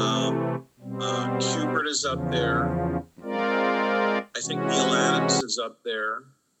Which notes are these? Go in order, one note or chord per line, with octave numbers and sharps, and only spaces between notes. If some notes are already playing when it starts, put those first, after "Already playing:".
Already playing: C3 E3 A3
B2 G3 C4
E2 C#3 F3
G#3 C4 F4 A#4 D5
C3 E3 G#3 C#4 F#4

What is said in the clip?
Um, uh, Kubert is up there. yeah. hmm I think Neal Adams is up there.